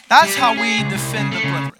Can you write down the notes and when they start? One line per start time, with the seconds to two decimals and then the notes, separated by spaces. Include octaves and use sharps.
0.22 G3
0.37 C#4
0.57 G#4
0.78 C#2
0.95 C2
1.17 C#3
1.32 A3
1.44 C#3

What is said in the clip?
That's how we defend the brethren.